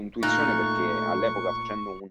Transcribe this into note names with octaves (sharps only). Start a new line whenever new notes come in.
A#2 A3 D#4 C#6 F#6